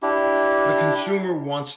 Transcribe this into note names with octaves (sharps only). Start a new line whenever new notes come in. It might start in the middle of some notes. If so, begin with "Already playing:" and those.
D4 E4 G4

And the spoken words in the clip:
the consumer wants